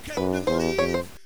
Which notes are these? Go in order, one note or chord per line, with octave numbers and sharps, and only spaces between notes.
F#2 B4
E2 C5
F2 C#5
C5